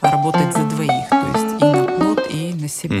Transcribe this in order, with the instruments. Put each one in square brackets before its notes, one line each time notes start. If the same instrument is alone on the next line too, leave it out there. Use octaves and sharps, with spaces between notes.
[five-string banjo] G5
F3
A3
F#5
C#4
A3
D4
F#4
F#4
D#4
C5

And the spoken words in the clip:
работать за двоих, то есть и на плод, и на себя.